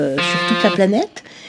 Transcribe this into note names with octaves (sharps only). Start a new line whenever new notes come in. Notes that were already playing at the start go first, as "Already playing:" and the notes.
F3